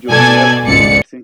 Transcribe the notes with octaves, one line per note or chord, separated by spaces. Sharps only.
B2 A4 D5 G#5 G#6
G#1 C#2 G#2 D5 C#7